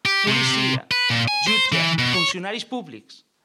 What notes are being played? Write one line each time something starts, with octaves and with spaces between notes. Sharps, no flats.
G4
C3
B4
A#2
G#5
C5
E3
B2
C#5